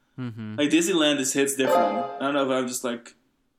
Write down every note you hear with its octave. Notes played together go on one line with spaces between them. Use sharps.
G#4 C5 D5 F5 A5